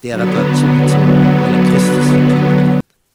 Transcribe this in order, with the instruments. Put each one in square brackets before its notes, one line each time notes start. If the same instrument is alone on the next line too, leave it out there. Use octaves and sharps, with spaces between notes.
[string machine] D3 F#3 B3